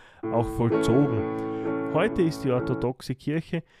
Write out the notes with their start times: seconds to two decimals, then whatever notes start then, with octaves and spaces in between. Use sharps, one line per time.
0.23 A2
0.70 E3 A3 C#4
1.17 A2
1.63 E3 A3 C#4
2.11 A2
2.57 E3 A3 C#4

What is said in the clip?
auch vollzogen. Heute ist die orthodoxe Kirche